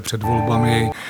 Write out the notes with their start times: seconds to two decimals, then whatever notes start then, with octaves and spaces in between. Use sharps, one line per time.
0.24 F2 D3 G5 A5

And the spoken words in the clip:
před volbami,